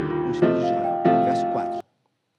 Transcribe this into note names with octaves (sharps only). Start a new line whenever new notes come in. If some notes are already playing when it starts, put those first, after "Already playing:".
Already playing: D#2 D3 G3 A#3 D#4 F4
F4
C3 F3 A3 D#5
F5
G5
C3 F3 A3 F5